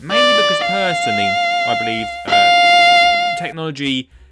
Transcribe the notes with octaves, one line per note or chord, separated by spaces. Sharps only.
D5
F5
F5